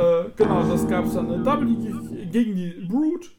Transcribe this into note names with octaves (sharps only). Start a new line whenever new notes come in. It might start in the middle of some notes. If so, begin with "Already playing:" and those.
A1 D#2 A#2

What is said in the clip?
äh, genau, das gab es dann eine Double DQ gegen die Brood.